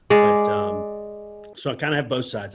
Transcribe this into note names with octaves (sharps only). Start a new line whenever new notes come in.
G#3 D5